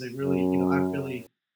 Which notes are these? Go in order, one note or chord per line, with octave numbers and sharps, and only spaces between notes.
F#2